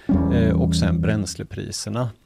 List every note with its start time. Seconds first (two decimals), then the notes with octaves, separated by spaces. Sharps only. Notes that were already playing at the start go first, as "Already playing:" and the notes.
0.09 E2 G3 C#4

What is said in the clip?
eh, och sen bränslepriserna.